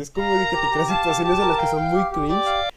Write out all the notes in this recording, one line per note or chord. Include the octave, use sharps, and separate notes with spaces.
F5 A#5
A#4
G4
G4
F5 A5
G4
G4 A5
A#4
F5 G5
F5
G4
G4
G4 D5
F5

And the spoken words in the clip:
Es como de que te creas situaciones en las que son muy cringe,